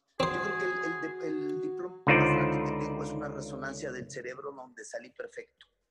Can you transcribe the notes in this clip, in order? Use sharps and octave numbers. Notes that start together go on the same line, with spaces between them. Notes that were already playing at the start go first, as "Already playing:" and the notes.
C4 F#4 G#4 C5
C#2 D3 D#4 F4 C5 D5